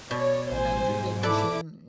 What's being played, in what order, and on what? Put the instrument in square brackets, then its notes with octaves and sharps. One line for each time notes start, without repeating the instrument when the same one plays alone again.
[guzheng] B2 [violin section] C#5 D5
[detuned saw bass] A1 [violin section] C5 G#5
[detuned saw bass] G#2
[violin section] E4 D6 [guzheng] A4 B4 D5